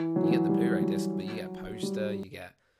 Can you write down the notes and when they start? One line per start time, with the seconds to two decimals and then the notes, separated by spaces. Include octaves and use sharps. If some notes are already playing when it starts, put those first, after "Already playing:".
Already playing: E3
0.16 F#3
0.23 E3
0.31 F#3
0.49 G3
0.82 F#3
1.83 G3